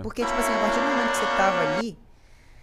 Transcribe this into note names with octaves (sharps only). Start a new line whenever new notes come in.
B2 A#3 C#4 E4
D4
B2 A#3 C#4